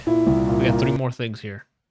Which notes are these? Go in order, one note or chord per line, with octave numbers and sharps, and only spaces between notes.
A#2 E4
C2
A#2
A#2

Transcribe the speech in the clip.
We got three more things here.